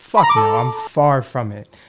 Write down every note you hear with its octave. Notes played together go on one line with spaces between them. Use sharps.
B5
A#5
D6
A4